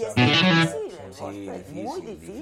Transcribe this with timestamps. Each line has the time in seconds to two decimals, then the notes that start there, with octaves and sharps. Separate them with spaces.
0.17 B2
0.26 D3
0.33 E3
0.43 F#3
0.50 E3